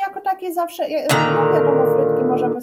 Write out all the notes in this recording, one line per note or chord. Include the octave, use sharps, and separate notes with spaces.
A#2 D3 D#3 A#5